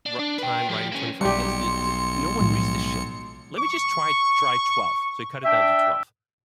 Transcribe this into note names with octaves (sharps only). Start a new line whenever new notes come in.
D4
D4
B4 G5
F3 G3
A#3 C#4
B1 G3 G4 C6 C#7
A2 F3 G#3
C#6
D4 E5 G5